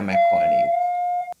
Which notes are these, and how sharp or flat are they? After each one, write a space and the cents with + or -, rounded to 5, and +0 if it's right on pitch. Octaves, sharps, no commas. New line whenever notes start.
F5 -35
F5 +30